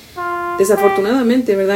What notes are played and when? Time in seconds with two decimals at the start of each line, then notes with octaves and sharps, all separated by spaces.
0.17 F4
0.76 G4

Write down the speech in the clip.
Desafortunadamente, ¿verdad?